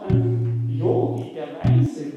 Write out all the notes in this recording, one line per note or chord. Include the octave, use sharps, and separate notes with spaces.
A#2 C#4
B2 B3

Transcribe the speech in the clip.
einem Yogi, der weise